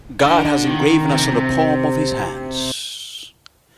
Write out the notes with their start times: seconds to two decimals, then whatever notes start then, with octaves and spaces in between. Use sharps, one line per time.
0.22 D3
0.66 D#3
1.11 C3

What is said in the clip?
God has engraven us on the palm of his hands.